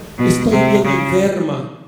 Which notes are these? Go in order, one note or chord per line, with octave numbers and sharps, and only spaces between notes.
B2
C3
C#3